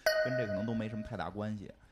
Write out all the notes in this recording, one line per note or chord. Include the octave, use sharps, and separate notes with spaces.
D#5 F#6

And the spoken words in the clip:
跟这可能都没什么太大关系。